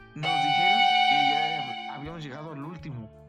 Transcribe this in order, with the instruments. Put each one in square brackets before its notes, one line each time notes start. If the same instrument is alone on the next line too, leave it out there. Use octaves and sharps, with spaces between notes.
[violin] F#5 G5